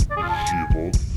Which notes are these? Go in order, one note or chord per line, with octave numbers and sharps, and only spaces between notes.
D5
G#4
F4
A5
G#5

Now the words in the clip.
Život.